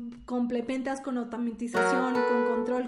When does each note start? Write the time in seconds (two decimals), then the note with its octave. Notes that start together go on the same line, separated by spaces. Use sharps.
1.74 F#3 F#4 A#4
2.15 A4 B4